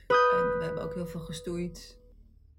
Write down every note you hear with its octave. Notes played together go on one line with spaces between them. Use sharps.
B4 D#6 G6